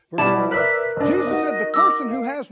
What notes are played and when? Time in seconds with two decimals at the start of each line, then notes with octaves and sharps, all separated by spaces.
0.18 B2 G3 E4 D5 A5
0.51 A#4 B4 D5 E5 F#6 B6
0.96 F#1 D4 D#5
1.27 D#4 F#4
1.74 D6 E6
2.09 F5